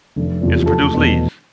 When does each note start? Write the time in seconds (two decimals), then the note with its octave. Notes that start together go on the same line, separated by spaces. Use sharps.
0.16 F1
0.42 E2 C3 F3 A3
0.66 F1 A4
0.91 E2 B2 A3